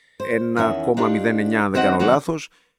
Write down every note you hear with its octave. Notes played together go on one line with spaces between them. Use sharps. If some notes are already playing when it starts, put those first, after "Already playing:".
C5
E2 D#3 C#4 E5
D4 D#4 F4 G4
D#3 C4 F#4 D#5 F#5
D#3 F#3 A#3 C#4 F#4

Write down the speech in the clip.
1,09 αν δεν κάνω λάθος